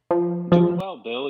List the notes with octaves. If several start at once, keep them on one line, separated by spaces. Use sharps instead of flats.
F3
F3